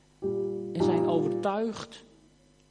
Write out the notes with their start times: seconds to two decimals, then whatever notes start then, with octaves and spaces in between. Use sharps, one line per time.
0.22 A#2 G3 G4
0.80 A#2 G3 D#4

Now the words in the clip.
en zijn overtuigd